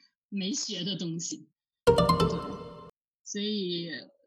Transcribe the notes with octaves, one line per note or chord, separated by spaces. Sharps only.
A#4
D5
C6
A4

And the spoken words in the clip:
没学的东西，对，所以